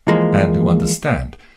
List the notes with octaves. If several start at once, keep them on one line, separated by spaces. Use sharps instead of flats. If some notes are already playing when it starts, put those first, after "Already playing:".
E3 F3 G#3 A#3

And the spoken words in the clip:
and who understand